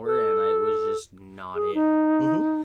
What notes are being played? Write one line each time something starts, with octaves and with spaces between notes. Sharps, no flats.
A4
G#4
D#4